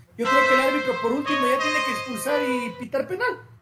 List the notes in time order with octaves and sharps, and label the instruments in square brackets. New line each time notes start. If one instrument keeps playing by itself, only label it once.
[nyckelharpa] C5 [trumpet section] E5
[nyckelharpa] C#5 [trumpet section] D#5
[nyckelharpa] C5 [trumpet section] D#5
[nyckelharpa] B4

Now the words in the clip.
yo creo que el árbitro por último ya tiene que expulsar y pitar penal,